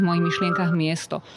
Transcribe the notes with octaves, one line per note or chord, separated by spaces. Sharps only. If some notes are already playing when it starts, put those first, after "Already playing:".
Already playing: G6
D6
G4
D#6
D5 E6
F6